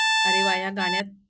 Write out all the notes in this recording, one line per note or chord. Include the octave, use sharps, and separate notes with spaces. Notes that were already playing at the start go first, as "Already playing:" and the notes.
Already playing: A5
A5